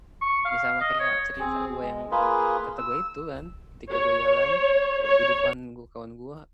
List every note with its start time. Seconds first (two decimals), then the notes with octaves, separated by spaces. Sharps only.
0.21 C#6
0.45 F5
0.81 D#5
0.99 C#5
1.39 C4 G#4
1.81 G#3
2.11 A#3 F4 G#4 B4
2.78 E6
3.90 C#5
5.02 C#5